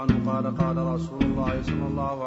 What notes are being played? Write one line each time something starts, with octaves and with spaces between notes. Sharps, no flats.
A#2 G#3 A3 B3
D2 E3
D1 C2 A#3 C#4
F#1 C2 G2 B2
D#2 G#2 D#3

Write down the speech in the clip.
عنه قال قال رسول الله صلى الله